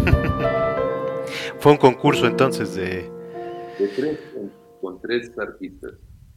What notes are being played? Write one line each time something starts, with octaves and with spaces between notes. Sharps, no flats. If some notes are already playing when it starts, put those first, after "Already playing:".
Already playing: C3 G3 D5
D5
D5
E5
C5
F3 A#3 E4
F4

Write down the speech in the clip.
Fue un concurso entonces de... De tres, con tres artistas.